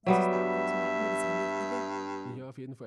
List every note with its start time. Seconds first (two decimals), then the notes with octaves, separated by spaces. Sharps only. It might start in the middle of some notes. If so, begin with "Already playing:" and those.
0.06 F#3 G3 B3 E5
0.32 G2